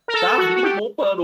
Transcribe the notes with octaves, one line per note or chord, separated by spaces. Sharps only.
A#4
A4
F#4
F#4
G4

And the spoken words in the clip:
tá vindo bombando.